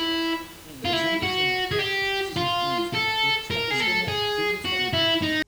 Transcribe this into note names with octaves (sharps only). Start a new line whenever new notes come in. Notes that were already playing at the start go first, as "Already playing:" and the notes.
Already playing: E4
F4
E4
F#4
G#4
G4
F4
A4
A#4
G#4
A4
G#4
F#4
E4
D#4